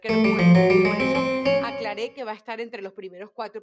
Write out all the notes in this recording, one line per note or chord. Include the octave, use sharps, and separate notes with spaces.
A3
G3
F3
F#3
G3
G#3
C4
C4
C#4